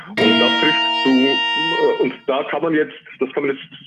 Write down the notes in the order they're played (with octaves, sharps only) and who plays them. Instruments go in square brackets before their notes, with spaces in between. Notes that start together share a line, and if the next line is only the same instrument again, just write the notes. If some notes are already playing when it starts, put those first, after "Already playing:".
[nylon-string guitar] A#3 E4 [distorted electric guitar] A#4